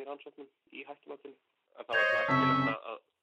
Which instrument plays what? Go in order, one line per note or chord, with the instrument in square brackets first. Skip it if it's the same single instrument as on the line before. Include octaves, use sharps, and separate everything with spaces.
[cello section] C5 C#5 D#5 [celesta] G6 G#6 F7
[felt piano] F#1 C3 C#6 [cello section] C#4 [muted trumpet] E5 [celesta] A5